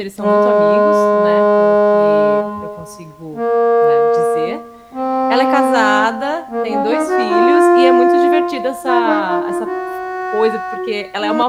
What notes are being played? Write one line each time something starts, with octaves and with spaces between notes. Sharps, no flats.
G#3
A#3
C4
A#3
C#4
D#4
F#4
F4
F4
D#4
F4
F4
F#4
D#4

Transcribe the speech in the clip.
eles são muito amigos, né? Pelo que eu consigo né, dizer. Ela é casada, tem dois filhos e é muito divertida essa, essa coisa, porque ela é uma